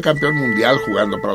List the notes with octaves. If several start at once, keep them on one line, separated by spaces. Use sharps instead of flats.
A4 B6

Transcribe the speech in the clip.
campeón mundial jugando para